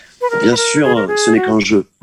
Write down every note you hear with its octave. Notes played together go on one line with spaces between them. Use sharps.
B4
A#4
B4
A#4
G#4
A#4
G#4
F#4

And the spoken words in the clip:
Bien sûr, ce n'est qu'un jeu.